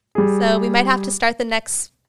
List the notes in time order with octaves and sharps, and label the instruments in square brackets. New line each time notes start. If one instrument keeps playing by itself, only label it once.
[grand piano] G3 G#4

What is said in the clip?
so we might have to start the next